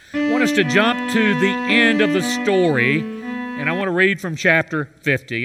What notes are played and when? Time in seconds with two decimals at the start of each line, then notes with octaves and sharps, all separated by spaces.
0.14 D4
0.66 B3
1.69 D4
2.21 B3
2.72 A3
3.24 B3